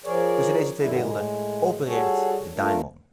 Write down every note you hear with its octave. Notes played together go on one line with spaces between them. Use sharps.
F3 G#4 A#4 C#5 D5
G2 D3 D#3 F#3 G3 E4
A2 G#3
G3 F#4 G#4 A4 C#5
A3 D4 F4 A#4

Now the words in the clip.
Tussen deze twee werelden opereert de daimon.